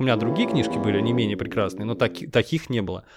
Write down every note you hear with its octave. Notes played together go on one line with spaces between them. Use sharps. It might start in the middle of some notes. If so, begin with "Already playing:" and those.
G#2
A2 E3 G3 A#3 C#4 E4
A#2
A2
E2
F2
F#2
F2
F#2
F2
F#2
F2
F#2
F2
F#2
F2
F#2
F2